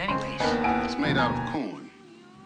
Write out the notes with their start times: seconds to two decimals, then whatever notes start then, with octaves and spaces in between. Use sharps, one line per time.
0.08 C#3 G#3 C4 C6
0.40 D#2 B3 D4 A#4 D#5 G#5 B5
0.64 B3 E4 F#5 G#5 D7
1.04 D2 B2 F3
1.17 D#2 G#5 A#5